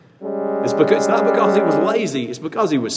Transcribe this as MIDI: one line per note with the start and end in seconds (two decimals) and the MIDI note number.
0.23 2.15 55
0.23 2.15 56
0.23 2.15 61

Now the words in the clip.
It's, because, it's not because he was lazy, it's because he was